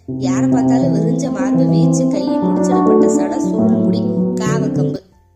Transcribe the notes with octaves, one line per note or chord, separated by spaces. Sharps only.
C3
C4
C3
C3
C4
E3
A3
C4
C4
C4
E3
E3
C4
C4
D4
D4
F#3
D4
F#4
A3
D4
D4
E4
F#3
A2
A2
F#3
B3
F#3
B3
D3
C4
D3